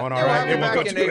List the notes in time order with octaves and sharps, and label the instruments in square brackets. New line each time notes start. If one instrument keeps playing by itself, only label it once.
[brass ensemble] C2 C5 G5 [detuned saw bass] D3 [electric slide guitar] F#4